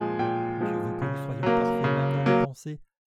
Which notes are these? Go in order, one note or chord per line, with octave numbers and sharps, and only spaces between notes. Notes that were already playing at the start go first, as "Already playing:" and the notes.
Already playing: A#2 F3 G#3 G#5
A#2 G5
F3 G#3
C#3
F#3 A#3
C#3
F#3 A#3